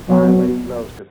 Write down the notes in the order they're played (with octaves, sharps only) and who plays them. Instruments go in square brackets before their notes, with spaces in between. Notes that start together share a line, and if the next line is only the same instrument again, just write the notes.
[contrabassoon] B2 [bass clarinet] F#3
[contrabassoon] B2